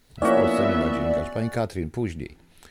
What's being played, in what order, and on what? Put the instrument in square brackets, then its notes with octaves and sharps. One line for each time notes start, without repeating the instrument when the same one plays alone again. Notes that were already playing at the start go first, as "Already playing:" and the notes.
[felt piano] F3 A#3 E4 [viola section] B3 E5 [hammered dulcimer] C#4 F#4 [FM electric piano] D5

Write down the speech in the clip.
W Polsce nie ma dziennikarzy. Pani Katrin, później.